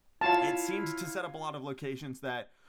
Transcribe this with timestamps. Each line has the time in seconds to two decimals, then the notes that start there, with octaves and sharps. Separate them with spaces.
0.21 E4 F4 C#5 F5 A5